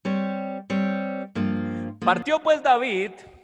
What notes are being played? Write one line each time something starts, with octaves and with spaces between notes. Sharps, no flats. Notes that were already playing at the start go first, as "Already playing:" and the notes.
G3 C4 G4 C#5
G3 C4 G4 C#5
G2 F3 A#3 F4
F3 A#3 F4